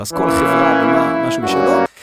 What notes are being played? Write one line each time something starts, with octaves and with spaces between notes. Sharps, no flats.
E3 A#3 C#4 E4
E4
G2 F#3 A#3 C#4 F#4